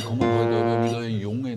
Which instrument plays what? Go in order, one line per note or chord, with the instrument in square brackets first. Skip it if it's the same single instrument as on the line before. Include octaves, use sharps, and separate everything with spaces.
[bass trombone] A#2 [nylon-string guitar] F4